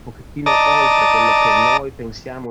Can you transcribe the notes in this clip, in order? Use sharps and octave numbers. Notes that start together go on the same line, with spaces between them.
D5 D#5 A5 A#5